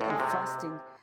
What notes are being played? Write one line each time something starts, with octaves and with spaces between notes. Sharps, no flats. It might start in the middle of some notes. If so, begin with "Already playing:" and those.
A2
G#3
C3